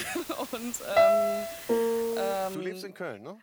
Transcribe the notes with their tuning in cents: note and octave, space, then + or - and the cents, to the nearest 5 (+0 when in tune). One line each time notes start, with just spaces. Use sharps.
E5 +20
A#3 -25